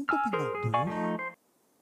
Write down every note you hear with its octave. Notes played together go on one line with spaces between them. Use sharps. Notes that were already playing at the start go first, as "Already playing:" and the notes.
G#5 E6 F6
G#4 A#4 C5
G#4
D5 F5 G#5 C#6
F3 A3 D#4
C5